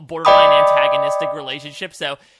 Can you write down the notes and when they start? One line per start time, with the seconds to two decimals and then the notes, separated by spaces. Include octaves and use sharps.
0.25 D5 D#5 G5 B5 D6 D#6